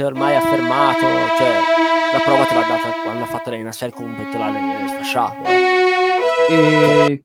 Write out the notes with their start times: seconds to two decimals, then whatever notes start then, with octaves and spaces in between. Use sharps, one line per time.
0.19 E4
3.96 C#4
5.47 F#4
6.22 B4 E5